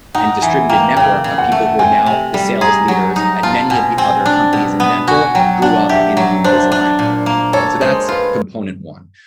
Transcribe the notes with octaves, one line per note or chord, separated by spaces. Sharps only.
D#4 F#5
E3 G#5
A#3 G5
C#3 G5
C#3
F#5
A3
C4 G#5
C3
G3
G#4 A#5
F#3
D#4
F4 A5
B2 G#5
C4 G#5
D4 A5
B2
B3
F#4 G#5
F#3 G5
D4 F#5
G4 E5
F#3
D4 C5
D4
A#2
A#3
A4 C#5
G#3 C5
F4 B4